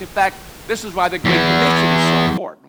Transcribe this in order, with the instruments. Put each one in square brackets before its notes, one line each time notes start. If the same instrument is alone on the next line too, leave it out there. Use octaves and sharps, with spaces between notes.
[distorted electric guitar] E2 E3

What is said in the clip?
In fact, this is why the Great Commission is so important.